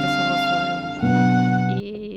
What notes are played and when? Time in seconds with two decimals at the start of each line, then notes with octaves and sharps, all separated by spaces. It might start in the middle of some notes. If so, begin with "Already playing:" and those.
Already playing: D3 G3 C4 F5
1.02 B2 F#3 B3 D4 F#5